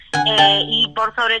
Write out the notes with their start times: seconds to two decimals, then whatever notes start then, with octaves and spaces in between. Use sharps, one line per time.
0.13 D3 F#5 G#5
0.38 D3 G5 A5